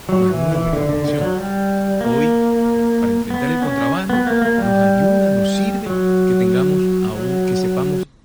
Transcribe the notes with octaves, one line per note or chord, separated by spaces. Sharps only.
F#3
E3
E3
D3
D3
D3
F#3
G3
A#3
B3
C#4
B3
A#3
A#3
G3
F#3
F#3